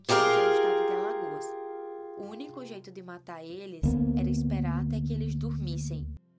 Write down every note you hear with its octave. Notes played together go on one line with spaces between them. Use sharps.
F4 G4 G#4 A#4 F5
D2 A#3 B3